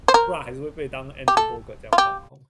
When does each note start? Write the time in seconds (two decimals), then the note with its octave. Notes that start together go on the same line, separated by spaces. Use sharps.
0.08 C5
0.14 A#4
1.28 G4
1.37 A4
1.93 F4
1.98 G4